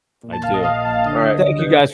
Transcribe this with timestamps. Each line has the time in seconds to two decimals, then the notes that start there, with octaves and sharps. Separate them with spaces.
0.23 A#2
0.33 A5
0.43 A#1 F5
0.54 D#5
0.64 A#2 F5
0.74 F5
0.85 A#1 A5
0.96 F5
1.06 D3 D#5
1.27 D2
1.48 D3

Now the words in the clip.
I do. All right. Thank you guys